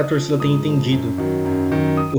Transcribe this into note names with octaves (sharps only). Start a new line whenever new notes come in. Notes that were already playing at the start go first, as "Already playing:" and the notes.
Already playing: D#6
F3
G#2 D#6
F3
F#2
D#3 F#3
F#2
D#3 F#3
D#6